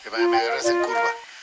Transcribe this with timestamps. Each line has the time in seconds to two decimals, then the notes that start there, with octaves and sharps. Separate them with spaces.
0.17 F4 A#5
0.32 G5
0.40 A#4
0.47 F5
0.63 F4 D5
0.78 D#5
0.87 A#4
0.95 F5